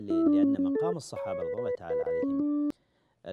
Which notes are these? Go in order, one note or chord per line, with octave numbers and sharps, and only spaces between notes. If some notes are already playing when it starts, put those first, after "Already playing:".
E4
D4
C#4
C#4
A4
C#5
B4
B4
B4
B4
C#4
D4